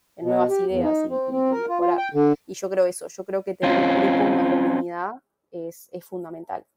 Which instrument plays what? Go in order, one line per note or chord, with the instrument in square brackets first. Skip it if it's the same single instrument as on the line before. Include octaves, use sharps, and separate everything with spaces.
[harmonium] B2
G4
E2
D#4
C4
C4
A#4
F4
F4
G5
D3
[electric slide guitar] C4 C#4 F4